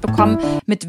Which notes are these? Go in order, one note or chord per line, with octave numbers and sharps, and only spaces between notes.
A2
G2 E4
D3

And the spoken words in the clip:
bekommen, mit